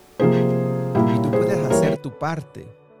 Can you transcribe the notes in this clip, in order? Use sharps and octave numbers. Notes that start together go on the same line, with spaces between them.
C3 F3 A#3 G#4 C5
A#2 G3 A#3 E4 G4
G#4 C5
E3 G3 A#3 A#4 C#5